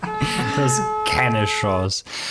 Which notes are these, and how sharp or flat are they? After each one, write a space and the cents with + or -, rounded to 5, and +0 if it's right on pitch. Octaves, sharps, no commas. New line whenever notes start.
A4 -40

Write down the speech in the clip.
Du hast keine Chance.